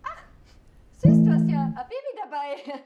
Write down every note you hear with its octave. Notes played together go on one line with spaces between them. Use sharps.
E3 A3